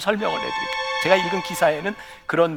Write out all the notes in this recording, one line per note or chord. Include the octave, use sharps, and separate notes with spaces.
C5 A5 C#6